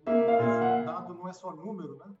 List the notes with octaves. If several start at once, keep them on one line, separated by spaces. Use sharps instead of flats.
A#3 E5
F5
A#2
F#5